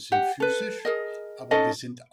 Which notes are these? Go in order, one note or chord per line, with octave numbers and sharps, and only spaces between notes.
G4 F#5
A4 B4
G#4 A#4 D#5
C#4 D#4 A4 D#5